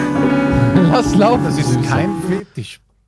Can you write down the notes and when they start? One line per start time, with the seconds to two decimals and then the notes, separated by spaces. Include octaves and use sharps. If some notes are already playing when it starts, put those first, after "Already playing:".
Already playing: D2 C#3 F#3 B3 D4
0.15 D2 C#4
0.23 B3
0.30 C#4
0.45 C#3 F#3
0.75 D2 D4
1.04 C#3 E3
1.34 D2
1.63 C#3 E3
1.93 E2
2.22 F#3